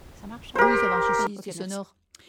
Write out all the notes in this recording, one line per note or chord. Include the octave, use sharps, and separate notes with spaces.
G4 A#4 C5